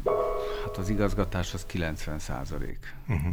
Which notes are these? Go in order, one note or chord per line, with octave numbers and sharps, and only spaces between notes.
G#4 B4 D#5 E5 B5 C#6